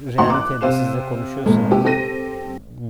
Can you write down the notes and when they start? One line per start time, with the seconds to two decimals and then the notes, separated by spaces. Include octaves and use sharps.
0.18 A1 D#2 F#4 F#5 A#5 C6
0.30 D6 F#6
0.61 C3 C5 F5 E7
1.46 G#1 A#2 A3
1.71 C3 G4
1.84 C4 G4 A4 A#6 D#7